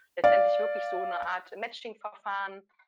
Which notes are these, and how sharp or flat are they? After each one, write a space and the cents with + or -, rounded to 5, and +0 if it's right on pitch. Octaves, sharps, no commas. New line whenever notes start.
D5 +0 F5 +0